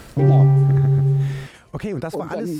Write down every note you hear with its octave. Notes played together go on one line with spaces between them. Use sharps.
C#3 G4